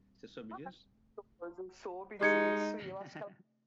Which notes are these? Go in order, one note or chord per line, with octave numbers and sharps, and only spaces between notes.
G#3 D#4 G4 G#6 C#7